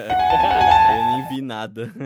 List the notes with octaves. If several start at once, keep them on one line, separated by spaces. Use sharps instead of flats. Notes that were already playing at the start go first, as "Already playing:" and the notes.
F#5
G#5
A5
G#5
F#5
G#5
A5